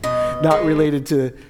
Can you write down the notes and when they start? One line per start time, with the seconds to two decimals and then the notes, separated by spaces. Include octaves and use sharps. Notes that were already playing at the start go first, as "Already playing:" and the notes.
0.03 B2 D#5
0.51 G#3 B3